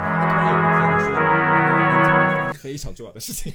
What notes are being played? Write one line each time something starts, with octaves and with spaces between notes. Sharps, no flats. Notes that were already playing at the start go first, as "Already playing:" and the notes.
Already playing: F#2 E3 G#3
F#4
G#4
D#3 F#3 B3 E4 A#4
C#5